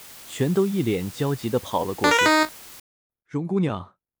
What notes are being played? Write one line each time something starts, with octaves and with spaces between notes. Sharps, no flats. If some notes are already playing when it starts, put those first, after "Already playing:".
D4
A#4
B4
D#4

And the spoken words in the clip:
全都一脸焦急的跑了过去。荣姑娘，